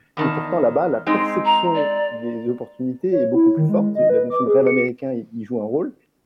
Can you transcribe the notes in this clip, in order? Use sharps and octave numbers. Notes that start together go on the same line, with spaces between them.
E2 D#3 A5
G#3 C4 D#4
A#5
D5
C#5
E4
D#3
G#3
D#5
B4
D6
G#4
C#7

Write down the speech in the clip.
Et pourtant, là-bas, la perception des opportunités est beaucoup plus forte. La notion de rêve américain y joue un rôle.